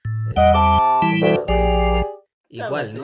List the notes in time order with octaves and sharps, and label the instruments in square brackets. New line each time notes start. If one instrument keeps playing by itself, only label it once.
[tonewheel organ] A2
[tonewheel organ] E2 G3 [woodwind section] D#5 F#5
[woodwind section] C3 A5 D6
[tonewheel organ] E3 G3 E4
[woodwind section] D2 G2
[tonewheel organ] A#1 F3 [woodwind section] G4 G#4 D5